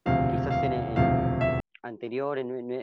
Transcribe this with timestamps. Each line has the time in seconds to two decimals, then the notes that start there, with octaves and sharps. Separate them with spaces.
0.06 E1 D2 C3 F3 F5
0.51 F5
0.96 E1 D2 C3 F3 F5
1.41 E5